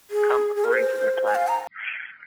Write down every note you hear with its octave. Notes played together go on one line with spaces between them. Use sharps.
G#4
G#4
A#4
C5
G#5
F5
A#5